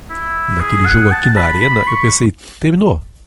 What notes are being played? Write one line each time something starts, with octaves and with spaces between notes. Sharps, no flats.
E4
G#4
F#5
A5
B5
B5
C#6